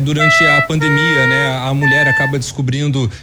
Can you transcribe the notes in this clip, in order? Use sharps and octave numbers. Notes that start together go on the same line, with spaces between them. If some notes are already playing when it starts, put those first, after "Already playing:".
E5
A#4
A5